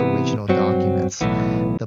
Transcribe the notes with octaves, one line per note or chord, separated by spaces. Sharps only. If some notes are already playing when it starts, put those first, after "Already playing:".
Already playing: C3 E3 B3
G2 F#3 C4 F#4
B1 A2 E3 B3